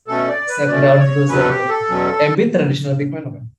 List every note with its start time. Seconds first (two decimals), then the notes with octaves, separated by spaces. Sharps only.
0.08 B2 A3 C#4 A4
0.28 D5
0.48 B4
0.68 B2 A3 C#4 D5
0.99 C#5
1.28 E2 B2 F#3 C#4 B4
1.39 A4
1.49 G4
1.69 A4
1.89 E2 B2 F#3 C#4